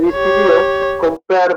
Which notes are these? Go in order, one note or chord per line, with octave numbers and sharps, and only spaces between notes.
G4 C#5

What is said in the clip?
decidió comprar